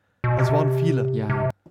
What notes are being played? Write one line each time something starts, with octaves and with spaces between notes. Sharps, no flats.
B2
C3
C3